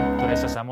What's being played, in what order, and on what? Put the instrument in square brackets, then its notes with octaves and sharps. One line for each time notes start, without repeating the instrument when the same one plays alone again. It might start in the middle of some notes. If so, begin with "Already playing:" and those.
Already playing: [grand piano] C#2 C#3 B3 D#4 F#5
F#5
D#5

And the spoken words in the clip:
ktoré sa